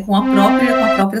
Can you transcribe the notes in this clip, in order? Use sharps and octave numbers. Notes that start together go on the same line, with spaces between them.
C4
E5